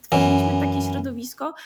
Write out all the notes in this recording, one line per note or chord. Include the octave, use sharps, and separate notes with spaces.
F#2 E3